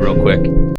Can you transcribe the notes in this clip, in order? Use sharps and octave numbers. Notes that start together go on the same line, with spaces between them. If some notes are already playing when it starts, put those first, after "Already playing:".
Already playing: B1 C#3 C5
E2
C#3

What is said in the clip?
real quick.